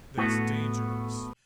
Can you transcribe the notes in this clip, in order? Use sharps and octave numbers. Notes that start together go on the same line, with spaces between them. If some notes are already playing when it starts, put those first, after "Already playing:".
A2 A3 B3 F#4